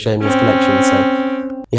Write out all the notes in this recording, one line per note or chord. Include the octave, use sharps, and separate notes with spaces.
C4 C#4